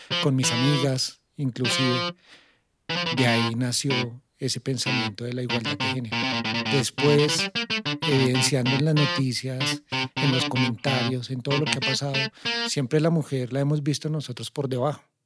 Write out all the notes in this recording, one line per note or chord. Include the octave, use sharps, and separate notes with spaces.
F3
E3
G3
F3
E3
F3
E3
C3
A#2
A2
A2
A#2
D3
C3
A#2
C3
A#2
A2
A#2
A2
C3
A#2
D3
E3
G3
A#3
A3
D3
E3
C3
A#2
C3
A#2
F3
D3
C3
C3
D3
E3
D3
C3
A#2
C3
A#2
A3
A3
A#3